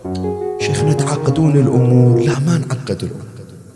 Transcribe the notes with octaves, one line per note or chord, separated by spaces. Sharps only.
F#2 F#4
G#4
F#4
G#2 G#4
A#2 G#4
C#3
D#3
C#3
C#3
C#3
B2 A#4
F#4
F4